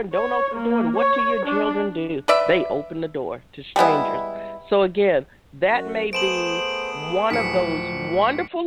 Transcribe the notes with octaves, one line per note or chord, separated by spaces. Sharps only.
C#5
A#3
C#5
D4
B4 D5 E5
G3 G#3 B3 E4
F#2 F#4
A3 B3 G#4 C5 D7 E7 F#7
D1 F3 B6 C#7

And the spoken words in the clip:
and don't open the door, and what do your children do? They open the door to strangers. So again, that may be one of those wonderful